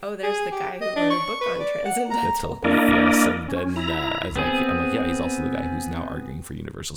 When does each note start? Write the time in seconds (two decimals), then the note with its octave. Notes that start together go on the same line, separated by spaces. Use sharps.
0.23 G#4
0.52 G4
0.81 D#5
0.96 D4
1.10 C#6
1.41 B4
1.59 D5
1.85 F#5
2.11 A#5
2.64 A#3 D4 E4 A#4 D5 D#5
3.48 C#4
3.76 E4 A#5
4.36 B3 C4 G#4